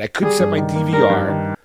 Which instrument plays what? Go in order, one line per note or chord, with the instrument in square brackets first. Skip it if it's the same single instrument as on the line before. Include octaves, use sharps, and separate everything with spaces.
[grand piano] G3 [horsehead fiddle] G#4
[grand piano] G2
D#3
A#3
[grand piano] G3 [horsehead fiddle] A#4
[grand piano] G2
D#3